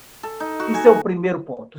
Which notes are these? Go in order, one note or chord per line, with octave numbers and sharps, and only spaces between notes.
A4
D#4
F#4
G#5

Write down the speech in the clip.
isso é o primeiro ponto.